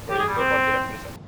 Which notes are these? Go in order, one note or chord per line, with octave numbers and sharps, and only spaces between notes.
G4
G#4
G3
C4